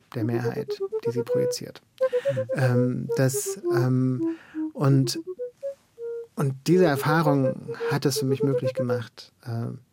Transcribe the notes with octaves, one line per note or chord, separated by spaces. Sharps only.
D#4
F4
A#4
A4
G#4
G4
A4
A#4
A#4
B4
C5
B4
C#5
C5
C5
C5
B4
A#4
G#4
G4
F4
E4
D#4
E4
F4
E4
F#4
B4
C#5
A#4
A4
G#4
G#4
B4
C5
C5
A#4
A#4
A4
G#4
A4
B4
C5
C5
B4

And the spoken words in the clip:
der Mehrheit, die sie projiziert. Mhm. Ähm, das, ähm, und, und diese Erfahrung hat es für mich möglich gemacht, äh,